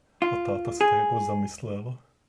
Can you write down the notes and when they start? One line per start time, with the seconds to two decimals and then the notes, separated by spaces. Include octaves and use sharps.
0.22 F4
0.81 G#4